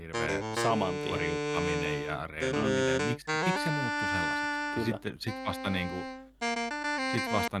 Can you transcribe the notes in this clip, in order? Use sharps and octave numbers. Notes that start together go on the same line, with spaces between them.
A#2
G2
A2
A#2
D3
C3
D3
C3
D3
D#3
F#3
D4
C4
A#3
A#3
D4
D4
C4
C4
A#3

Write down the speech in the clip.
hirveä saman tien. korjuttaminen ja reenaaminen. Mm. Miksi, miksi se muuttui sellaiseksi? Kyllä. Sitten sit vasta, niin kuin, sit vasta